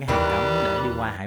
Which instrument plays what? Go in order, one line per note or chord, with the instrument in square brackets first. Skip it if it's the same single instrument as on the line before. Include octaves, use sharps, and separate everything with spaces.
[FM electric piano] D#2 F#6 [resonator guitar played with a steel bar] D#3 E3 A#4 [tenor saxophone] G3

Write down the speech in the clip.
cái hàng cấm để đi qua hải